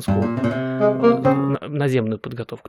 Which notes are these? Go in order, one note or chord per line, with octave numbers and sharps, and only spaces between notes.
G2
A#2
C3
A#2
C3
G#3
A#3
C#3 C4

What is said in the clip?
school, наземную подготовку.